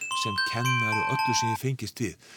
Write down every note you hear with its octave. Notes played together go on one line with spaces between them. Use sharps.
E7
C6 G7
G6
C6 D7
A5
A5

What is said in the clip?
sem kennari og öllu sem ég fengist við.